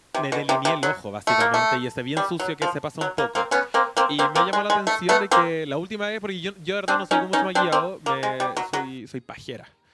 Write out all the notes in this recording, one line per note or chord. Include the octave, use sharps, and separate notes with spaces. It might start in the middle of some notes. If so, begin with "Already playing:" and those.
C3
B2
C3
C3
F#3
A3
A#3
A3
G3
F#3
F3
F#3
A#3
A#3 C4
B3 C#4
A#3 C4
A#3 C4
A#3 C4
A#3 C4
G#3
G#3
A3
A3 B3
A#3 C4
C4 D4
C#4 D#4
C#4 D#4
C4 D4
A#3 C4
A#3
G#3
G3
F#3
F#3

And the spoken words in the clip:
me delineé el ojo, básicamente, y ese bien sucio que se pasa un poco. Y me llamó la atención de que la última vez, porque yo, yo de verdad no salgo mucho maquillado, me, soy, soy pajera.